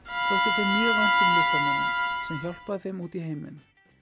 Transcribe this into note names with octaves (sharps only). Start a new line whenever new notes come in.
F5 B5